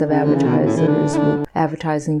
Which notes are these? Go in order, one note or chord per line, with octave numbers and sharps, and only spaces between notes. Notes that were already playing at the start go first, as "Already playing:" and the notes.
Already playing: D4
C#3
D3 E3
C#3
B2
C#3
A2
E3
D3 D4
E4
D4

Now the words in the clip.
of advertisers, advertising